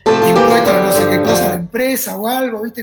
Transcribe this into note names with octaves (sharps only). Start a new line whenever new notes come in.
C3 F3 A3 C4 A4
F4
C3 E3 A#3 G4
F4
E2 D3 G3 C4 G4
G2 D3 F3
F2 D3 F3